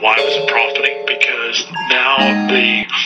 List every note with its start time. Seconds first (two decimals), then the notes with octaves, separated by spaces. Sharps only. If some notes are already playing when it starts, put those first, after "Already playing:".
0.17 G#4 A4 C#5 D5 F5 A5
1.74 A5 A#5 G#6 F7
2.18 G#3 A#3 D#4 D#5 F#5 G5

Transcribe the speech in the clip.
why was it profiting because now the